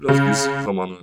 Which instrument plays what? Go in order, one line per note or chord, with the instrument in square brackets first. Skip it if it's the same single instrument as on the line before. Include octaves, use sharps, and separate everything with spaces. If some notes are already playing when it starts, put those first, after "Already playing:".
[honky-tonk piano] C#3